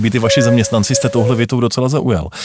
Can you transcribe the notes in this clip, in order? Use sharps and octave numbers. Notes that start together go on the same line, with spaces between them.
C#5
C#5
B4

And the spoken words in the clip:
být i vaši zaměstnanci, jste touhle větou docela zaujal.